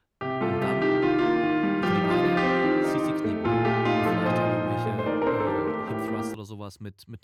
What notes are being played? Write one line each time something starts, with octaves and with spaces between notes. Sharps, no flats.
C3 G4
G3 F4 A4
C3 G4
D#3 G4
D#3 F4
A#3 F4
D#3
G3
F3 G4
D#4
F4
F3
G4
C4
D#3
D#4
D#3
A3
A#2 F4 A4
A3 G4
D#4 F4
F3 F4 A4
A#2 C5 D#5
D#4
A#2
A3
C5
D#3 A#4 D5
A#4
D4 A4 C5
A4
D#3 G4 A#4
A3 G4
A2 G4
A#3 G4